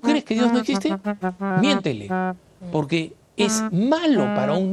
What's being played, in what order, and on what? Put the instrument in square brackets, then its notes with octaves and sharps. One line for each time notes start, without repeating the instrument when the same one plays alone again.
[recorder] A#3
A3
A#3
A3
G3
G3
G#3
F#3
G3
F#3
G3
F#3
A#3
A3
G#3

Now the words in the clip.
crees que Dios no existe, miéntele, porque es malo para un